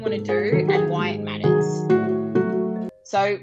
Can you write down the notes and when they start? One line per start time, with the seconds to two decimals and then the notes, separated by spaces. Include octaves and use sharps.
0.06 G#2 A4
0.29 G#4
0.52 D#3 F#3 A4
0.68 G4
0.75 G#4
0.98 G#2
1.44 D#3 F#3 G#4
1.89 A2 F#4
2.35 F#3 A3 F#4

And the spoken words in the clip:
want to do, and why it matters. So